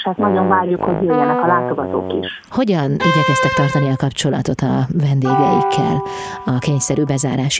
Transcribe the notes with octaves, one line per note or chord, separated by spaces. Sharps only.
G2
G#1
B3
B2
F#2
C5
G4 F#5 B5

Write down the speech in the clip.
hát nagyon várjuk, hogy jöjjenek a látogatók is. Hogyan igyekeztek tartani a kapcsolatot a vendégeikkel a kényszerű bezárás